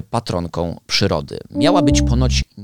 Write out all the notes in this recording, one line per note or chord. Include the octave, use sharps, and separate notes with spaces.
D4
C2 G#3